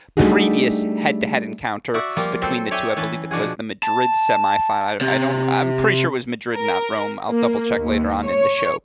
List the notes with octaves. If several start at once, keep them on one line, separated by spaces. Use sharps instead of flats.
G3 A3 D4 D#4 F#4 G#4
F#4 D5 E5
F3 G3 A#3 F4
F#3 C4 A4 C5
C#5 D5 E5 G5 G#5
E3 C#4 B4 A5
B2 F3 D4 F#4 G#4
A5
C3
A#4
A#3
D#2
C#5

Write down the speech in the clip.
previous head-to-head encounter between the two. I believe it was the Madrid semifinal. I, I don't. I'm pretty sure it was Madrid, not Rome. I'll double check later on in the show.